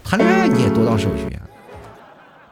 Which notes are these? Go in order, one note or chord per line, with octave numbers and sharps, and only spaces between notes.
F#3 A3
C#3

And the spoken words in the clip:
谈恋爱你也多道手续啊。